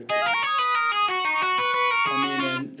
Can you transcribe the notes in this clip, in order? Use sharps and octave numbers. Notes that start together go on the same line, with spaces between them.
G#4 D#5
A#4 F5
C#6
C#5 D#6
B4
A#4
G#4 D#6
F#4 C#6
D#4
C#6
F#4
B4
B4
A#4
G#4
F#4
F4